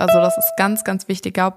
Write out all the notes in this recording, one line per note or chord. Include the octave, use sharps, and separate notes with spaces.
E5